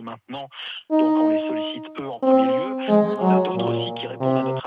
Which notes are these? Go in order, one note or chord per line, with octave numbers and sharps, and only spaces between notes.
D#4
C4
G#3
F#3
A#2
C3